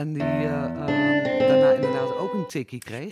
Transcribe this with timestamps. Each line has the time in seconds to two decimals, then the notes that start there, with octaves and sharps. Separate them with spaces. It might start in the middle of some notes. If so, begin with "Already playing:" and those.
0.20 E2
0.88 D4
1.25 C4
1.40 C4
1.83 B4